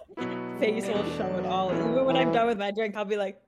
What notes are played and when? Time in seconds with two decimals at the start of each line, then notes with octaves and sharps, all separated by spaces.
0.17 B2 F#3 B3 E4
0.56 G3
0.93 E2 B2 A3 D4
1.32 F#3
1.69 B1 B2 E3 A3 C#4
2.07 E3